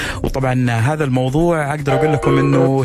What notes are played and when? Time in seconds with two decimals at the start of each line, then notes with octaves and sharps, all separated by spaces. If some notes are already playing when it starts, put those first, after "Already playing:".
1.89 A#4 D5 E5 G5
2.23 F4 G4 G#4 A#4
2.53 E3 F4 B4